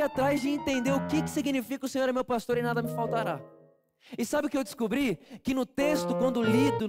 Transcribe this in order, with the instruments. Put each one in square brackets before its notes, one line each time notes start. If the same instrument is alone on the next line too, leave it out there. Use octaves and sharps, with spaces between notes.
[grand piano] A5
G1
C7
E4
A#5
F#6
F2
E2
[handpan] D#3 B3
A#4 D#5
E4 G#4 A#4 C5 C#5 E5
[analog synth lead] F3
[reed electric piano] A#2 A4 [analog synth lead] A#4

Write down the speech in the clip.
atrás de entender o que, que significa o Senhor é meu pastor e nada me faltará. E sabe o que eu descobri? Que no texto, quando lido